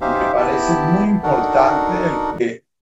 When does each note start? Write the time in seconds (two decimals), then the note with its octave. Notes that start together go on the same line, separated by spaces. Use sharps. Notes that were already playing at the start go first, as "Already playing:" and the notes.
0.01 C#4 D#4 G4 C5 E5 F5
0.38 B3 E4 G4 G5 A5
1.23 D4 D#4 F#4 A4 A#4 F#5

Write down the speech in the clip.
me parece muy importante el que,